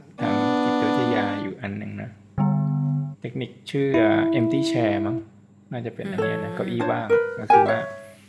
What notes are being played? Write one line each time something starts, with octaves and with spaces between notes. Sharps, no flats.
B3 D4
D3 G3 B3
E4
A4 C#5
D4 C5 C#5
A#4 B4
G4 A#4 G#5
C#5 E5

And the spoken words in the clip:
ทางจิตวิทยาอยู่อันหนึ่งนะเทคนิคชื่อ empty chair มั้ง น่าจะเป็นอันเนี้ยนะเก้าอี้ว่างก็คือว่า